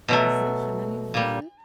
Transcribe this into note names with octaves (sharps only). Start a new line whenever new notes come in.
B2 F#3 A3
A#2 G3